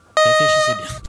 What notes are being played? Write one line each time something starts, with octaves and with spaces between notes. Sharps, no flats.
D#5